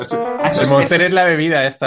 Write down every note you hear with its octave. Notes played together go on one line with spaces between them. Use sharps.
A#3
B3
D4
D4
C#4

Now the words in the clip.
Esto- ah, eso El es- Monster eso es la bebida esta.